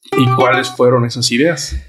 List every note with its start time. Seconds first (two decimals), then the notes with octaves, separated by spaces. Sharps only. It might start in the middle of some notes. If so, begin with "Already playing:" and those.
0.12 G4
0.27 G4
0.40 F#4
0.53 F#4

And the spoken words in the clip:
¿Y cuáles fueron esas ideas?